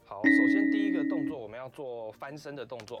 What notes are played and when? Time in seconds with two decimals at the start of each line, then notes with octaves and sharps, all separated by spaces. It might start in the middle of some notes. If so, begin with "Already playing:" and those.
0.24 C#4 D#4 A#6 B6